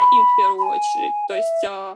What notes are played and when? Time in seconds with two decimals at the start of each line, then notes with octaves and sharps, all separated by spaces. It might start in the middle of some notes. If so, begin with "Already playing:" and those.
Already playing: B5
0.58 B5
0.62 G#5
1.31 E5